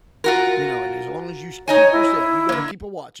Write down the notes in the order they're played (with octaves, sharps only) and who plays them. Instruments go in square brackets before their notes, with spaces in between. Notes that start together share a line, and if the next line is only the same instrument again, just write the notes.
[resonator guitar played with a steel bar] F4 F#4 A#4
[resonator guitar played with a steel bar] D#4 D#5 G#5 [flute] C#5
[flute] E4
[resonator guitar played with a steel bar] D3 A#3